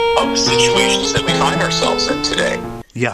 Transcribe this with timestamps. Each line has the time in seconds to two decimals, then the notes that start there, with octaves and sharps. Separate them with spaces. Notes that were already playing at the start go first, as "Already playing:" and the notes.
Already playing: A#4
0.19 A#3 C#4
0.46 B2 A#4
0.74 G3 C4
1.01 C#3 A4
1.28 E3 G#3 C4
1.55 E3
1.83 G#3 B3
2.10 D3
2.36 F3 A#3
2.63 A#2